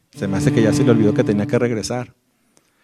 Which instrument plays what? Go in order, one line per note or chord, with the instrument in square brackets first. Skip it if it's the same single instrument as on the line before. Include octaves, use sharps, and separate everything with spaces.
[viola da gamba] B2 D3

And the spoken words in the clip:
Se me hace que ya se le olvidó que tenía que regresar.